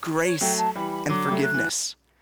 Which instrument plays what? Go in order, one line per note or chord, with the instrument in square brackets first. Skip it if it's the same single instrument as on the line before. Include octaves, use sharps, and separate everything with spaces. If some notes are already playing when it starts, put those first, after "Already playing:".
[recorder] C#5
[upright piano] F#3 A3 [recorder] G5
[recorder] A5
[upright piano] E3 G3 [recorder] B5
[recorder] B5
[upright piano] D3 F#3 [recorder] D6
[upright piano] G3
F#3 A3
[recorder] F#6
[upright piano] E3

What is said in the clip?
grace and forgiveness.